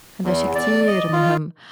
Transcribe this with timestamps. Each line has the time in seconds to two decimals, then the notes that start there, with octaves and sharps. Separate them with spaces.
0.24 E2
0.55 D5
0.88 D#5
1.13 F4